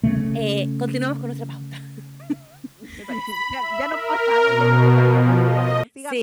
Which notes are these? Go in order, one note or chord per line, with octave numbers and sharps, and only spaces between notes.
C#3 A3
B5
E5
A#4
B2
F3
D#5